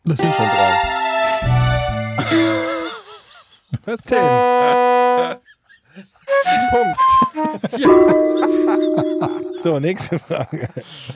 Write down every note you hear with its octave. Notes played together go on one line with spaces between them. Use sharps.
G4 D#5 F5 A5 A#5
C4 E5 A5
E1 B1 D5 F#5
A2 C7
E4
B3
C#5
F#5
C6
D#4
D#4 F4 F#4 D#5